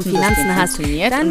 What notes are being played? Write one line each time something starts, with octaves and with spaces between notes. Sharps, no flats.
G#5
C7
G6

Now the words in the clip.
Finanzen hast, dann